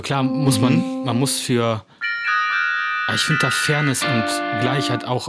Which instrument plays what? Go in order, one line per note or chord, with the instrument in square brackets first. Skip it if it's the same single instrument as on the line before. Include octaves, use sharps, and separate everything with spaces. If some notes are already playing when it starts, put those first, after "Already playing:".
[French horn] C4
[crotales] F6 A6 A#6 D7 F#7
D#6 F#6 G#6 A6 D7 E7
D6 D#6 F6 G6 E7
F6 F#6 A6 B6 E7 F#7
C7 E7
[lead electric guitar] D4 F4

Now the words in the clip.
klar muss man, man muss für ich finde da Fairness und Gleichheit auch